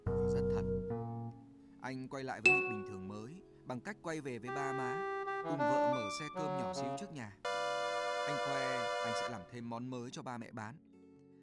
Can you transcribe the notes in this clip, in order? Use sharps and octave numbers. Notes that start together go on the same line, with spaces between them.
F#1 F#2 B2 A#4
A#2
F#4 E7
G4
G4
E3
D4
D6
F#3
C#3
B4 D5 F5